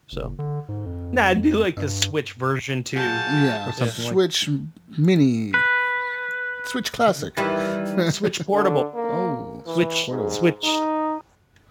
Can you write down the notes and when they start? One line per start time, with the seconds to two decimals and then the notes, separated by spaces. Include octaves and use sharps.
0.12 F#1
0.39 D3
0.68 G#2
0.86 F2
1.37 F2
1.77 G2
2.96 F#3 F4 G#4 A5 G6
5.54 B4
7.37 D#3 E3 G3
8.53 D3
8.94 A#3
9.66 E3
10.10 G#2
10.64 D#4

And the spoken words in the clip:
So Nah, it'd be like the Switch version two. yeah. Or something like- Switch Mini, Switch Classic. Switch portable. Oh, Switch. portable. Switch.